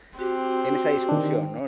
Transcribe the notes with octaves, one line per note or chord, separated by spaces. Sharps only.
C4 F#4 G4
D#3 D4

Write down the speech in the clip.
en esa discusión, ¿no?